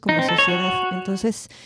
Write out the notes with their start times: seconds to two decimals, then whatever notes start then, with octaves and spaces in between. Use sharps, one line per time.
0.09 D#4
0.19 C4
0.29 A4
0.38 C#5
0.48 F#4